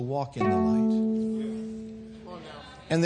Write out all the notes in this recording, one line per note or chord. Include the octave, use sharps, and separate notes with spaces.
A3 F#4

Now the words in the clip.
walk in the light. And